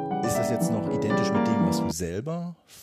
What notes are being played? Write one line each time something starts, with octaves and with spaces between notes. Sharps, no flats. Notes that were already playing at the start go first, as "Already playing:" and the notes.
Already playing: C#3 E3 G5
G3 F#5
D5
A#3 E5
E3
C#3
G3 D5
A#3
E3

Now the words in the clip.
ist das jetzt noch identisch mit dem, was du selber